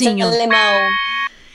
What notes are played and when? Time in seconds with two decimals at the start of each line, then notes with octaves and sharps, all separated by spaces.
0.50 C#6 G#6 A#6 C#7 D#7 G7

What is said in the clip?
Spitz alemão.